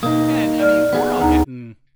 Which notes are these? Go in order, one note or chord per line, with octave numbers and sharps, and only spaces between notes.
B2 A#3 D#4
D5 F6
B3 G#4 F#5
D2 D#4 A#5